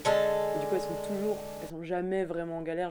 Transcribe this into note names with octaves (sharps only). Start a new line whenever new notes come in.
D3 G#3 A4